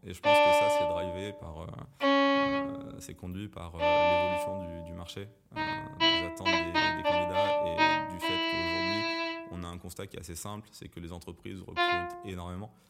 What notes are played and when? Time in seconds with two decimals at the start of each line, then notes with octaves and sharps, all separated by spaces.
0.24 D4
2.01 C#4
3.80 D4
5.56 D#4
6.01 E4
6.46 E4
6.75 D#4
7.05 D4
7.34 D4
7.78 D#4
8.23 E4
11.77 F4